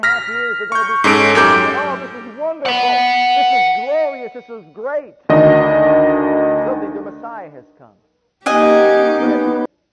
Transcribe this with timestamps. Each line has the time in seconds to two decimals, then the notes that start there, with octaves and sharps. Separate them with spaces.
0.03 F6 A#6 B6
0.72 C#6 G6
1.04 G#2 C#4 A4 D7
1.35 F#2 G4 D6 G6 D7
2.66 F#5 B5
5.29 D2 D#3 D4 D#5
8.46 A#3 C#4 D#4 G4 D#5 F#5 G#5
9.19 B3